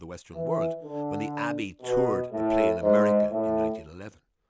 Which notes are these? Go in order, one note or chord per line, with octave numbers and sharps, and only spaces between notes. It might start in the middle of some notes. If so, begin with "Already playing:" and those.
E3
D3
B2
A2
G#2
A2